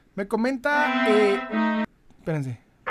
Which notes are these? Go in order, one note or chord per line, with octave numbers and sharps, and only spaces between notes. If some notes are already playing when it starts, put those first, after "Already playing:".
B3 C4 E5
A3 D#4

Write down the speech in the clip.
Me comenta, eh, espérense.